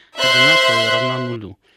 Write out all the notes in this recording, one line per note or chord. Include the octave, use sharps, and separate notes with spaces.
C5 E5 C6 F#6